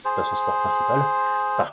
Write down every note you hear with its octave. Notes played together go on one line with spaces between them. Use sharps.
G#4 C5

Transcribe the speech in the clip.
c'est pas son sport principal. Par